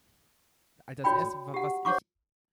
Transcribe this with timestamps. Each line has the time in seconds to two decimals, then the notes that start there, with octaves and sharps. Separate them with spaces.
1.04 F#4 C#5 D5 G5 B5
1.54 G4 F#5
1.85 C5 C#5 F#5 C#6 D6